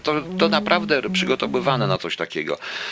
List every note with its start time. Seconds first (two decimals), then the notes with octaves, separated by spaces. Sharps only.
0.06 D3
0.17 E3
0.29 F#3
0.40 G#3
1.08 F#3
1.42 A3
1.49 G#3
1.58 F#3
1.66 D3
1.74 C#3